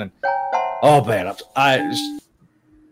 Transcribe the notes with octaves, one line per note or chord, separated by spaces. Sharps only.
C#5 G5 G#5 A#5
C5 E5 F#5 A5 A#5 C6
D4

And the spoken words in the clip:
And oh man, I'm- I